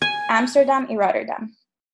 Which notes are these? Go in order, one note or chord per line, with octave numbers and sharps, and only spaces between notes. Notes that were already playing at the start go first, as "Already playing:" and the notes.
G#5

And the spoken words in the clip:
Amsterdam y Rotterdam.